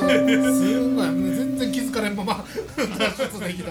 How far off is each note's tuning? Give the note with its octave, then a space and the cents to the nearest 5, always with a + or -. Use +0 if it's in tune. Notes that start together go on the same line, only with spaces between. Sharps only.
C4 +25 D5 +0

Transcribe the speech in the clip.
すんごい。全然気づかれんまま。脱出できた。